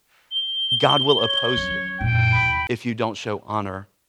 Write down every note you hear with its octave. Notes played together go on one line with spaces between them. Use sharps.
G7
C#5
F#3 C#4
F#2 A#2 G5
D#2 C3 B5